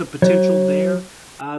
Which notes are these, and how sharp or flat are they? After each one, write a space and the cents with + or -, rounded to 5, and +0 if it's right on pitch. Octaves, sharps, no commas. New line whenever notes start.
F#3 +30 C#5 -30